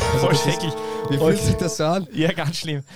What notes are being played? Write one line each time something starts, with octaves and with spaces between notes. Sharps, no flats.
D#3 A3 A#4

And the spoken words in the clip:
Also Voll das ist, schrecklich. wie fühlt sich das so an? Ja, ganz schlimm.